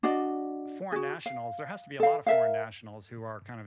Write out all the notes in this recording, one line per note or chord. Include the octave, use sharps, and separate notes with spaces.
D4 F#4 D5 D#5
F#4 G#4
F5
A4 F5
A#4 E5 F5